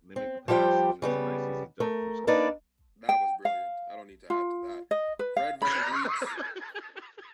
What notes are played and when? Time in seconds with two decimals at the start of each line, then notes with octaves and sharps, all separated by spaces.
0.16 C4
0.48 F3 G3 G4 C5 G5
1.02 C#3 G3 B3
1.80 A3 A#4
2.27 A#3 D4 D#4 B4 D5
3.09 G5
3.45 F5
4.30 F4
4.91 D#5
5.19 B4
5.37 F5
5.62 B5